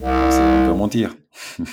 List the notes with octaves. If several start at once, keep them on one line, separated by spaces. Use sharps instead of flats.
C2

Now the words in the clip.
on sait on peut mentir.